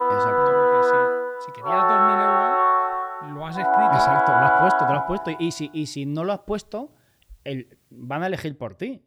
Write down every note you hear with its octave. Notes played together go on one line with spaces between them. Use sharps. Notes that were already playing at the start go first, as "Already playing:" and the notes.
Already playing: B3 E4 B4
F#4 A4 C#5 E5 G5
C#4 E4 B4 F#5